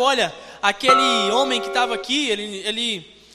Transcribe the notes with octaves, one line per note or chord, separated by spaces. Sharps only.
G4 C#5 F5 E6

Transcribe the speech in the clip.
Olha, aquele homem que estava aqui, ele, ele